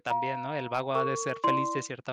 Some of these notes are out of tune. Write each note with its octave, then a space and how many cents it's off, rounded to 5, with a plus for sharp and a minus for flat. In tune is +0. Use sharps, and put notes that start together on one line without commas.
F5 +5 A#5 +30
A#4 -35 C#6 +20
E4 +0 D5 +10 C6 -10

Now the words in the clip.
también, ¿no? El vago ha de ser feliz de cierta